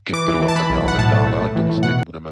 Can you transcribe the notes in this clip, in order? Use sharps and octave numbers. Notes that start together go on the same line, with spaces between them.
E3 D6
E3
E3
A5
E3 B5
B1
B1 F#5
A2 A5
A3
A3
A2
E3
A2
B2 F#5